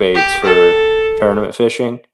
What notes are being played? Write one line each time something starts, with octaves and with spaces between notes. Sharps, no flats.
G4
A4